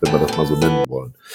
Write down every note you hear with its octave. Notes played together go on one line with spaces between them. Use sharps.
B2 A3 G4
G4
A4
E3 B3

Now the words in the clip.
wenn wir das mal so nennen wollen.